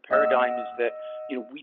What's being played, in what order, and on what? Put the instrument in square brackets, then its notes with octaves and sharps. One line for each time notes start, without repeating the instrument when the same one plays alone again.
[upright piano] D#5 F#5 E6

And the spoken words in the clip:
paradigm is that you know we